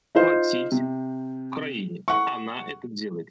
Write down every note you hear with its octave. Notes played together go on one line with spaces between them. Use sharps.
D#4 F4 C5
C3
F#5 C#6